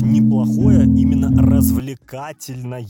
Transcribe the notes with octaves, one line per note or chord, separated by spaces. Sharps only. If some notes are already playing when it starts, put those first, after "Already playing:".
Already playing: B2 A3 D4
E2 B2 A3 C4
E2 B2 A3 C4